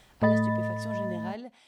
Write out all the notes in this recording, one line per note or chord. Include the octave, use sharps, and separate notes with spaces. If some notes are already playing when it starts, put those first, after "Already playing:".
A2 A3 D#5 B5 A6